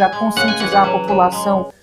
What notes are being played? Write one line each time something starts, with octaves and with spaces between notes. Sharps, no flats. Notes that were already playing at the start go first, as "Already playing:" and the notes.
Already playing: G#5
G#3
C#3 F#5
G#5
E3 F#5
F#5
F#3
F#3
G#3